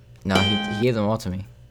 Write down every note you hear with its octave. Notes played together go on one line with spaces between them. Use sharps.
G#3 G5